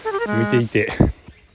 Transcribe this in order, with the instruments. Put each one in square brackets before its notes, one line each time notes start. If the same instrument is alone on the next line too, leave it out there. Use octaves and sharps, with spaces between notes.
[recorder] A4
G4
A#4
G#3